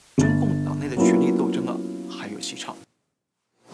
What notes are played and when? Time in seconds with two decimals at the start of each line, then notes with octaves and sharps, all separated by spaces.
0.18 G1 A6
0.97 F#3 A#3 B3 C#4 E4 F4